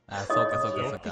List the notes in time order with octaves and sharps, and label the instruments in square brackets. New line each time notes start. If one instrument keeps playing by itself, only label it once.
[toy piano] D#4 G#4 C#5 D#5 D#6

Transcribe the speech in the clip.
あ、そうかそうかやってそうか。